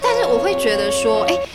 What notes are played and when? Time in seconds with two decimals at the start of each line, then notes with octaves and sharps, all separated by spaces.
0.03 F3 C#5
0.25 F2
0.47 F2
0.69 F2
0.91 F2
1.13 F3